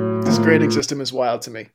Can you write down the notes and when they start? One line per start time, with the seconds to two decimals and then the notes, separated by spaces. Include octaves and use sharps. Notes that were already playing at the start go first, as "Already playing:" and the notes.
Already playing: A2 F#3
0.26 A2 F3 A#3